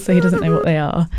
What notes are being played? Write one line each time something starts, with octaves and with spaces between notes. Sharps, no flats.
B4
A#4
A#4
G4
G#4